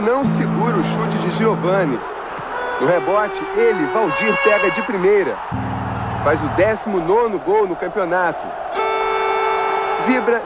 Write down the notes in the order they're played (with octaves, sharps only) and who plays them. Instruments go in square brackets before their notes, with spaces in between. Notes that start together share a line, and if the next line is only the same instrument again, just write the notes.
[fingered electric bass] E3 A3
[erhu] B4
G4
F#4
C#5
[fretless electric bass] D#1 A#1 G2 C4
[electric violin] G4 A4